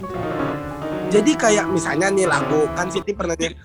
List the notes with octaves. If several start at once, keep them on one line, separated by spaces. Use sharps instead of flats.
F#4
F3 F4
D#3 D#4
D3 D4
C#3 C#4
D3 D4
D#3 D#4
F#3 F#4
F#3 F#4
E3 E4
E3 E4
D3 D4
C#3 C#4
C3 C4
E3 E4